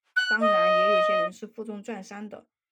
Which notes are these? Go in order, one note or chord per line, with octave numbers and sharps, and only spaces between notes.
F#6
D#5